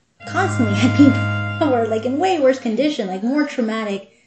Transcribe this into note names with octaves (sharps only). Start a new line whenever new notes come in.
G#2 F5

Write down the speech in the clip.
constantly had people were like in way worse condition, like more traumatic